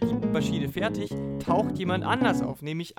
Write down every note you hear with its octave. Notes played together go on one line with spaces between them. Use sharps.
A#1 A2 A#3
B3
G#3 A#3
F1 E2 C#3
A#1 G#2
C#2 C#3
G#1 F#2 D3 B3 C#4
A1 G#2
C#2 B2 B3 C#4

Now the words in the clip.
die Maschine fertig, taucht jemand anders auf, nämlich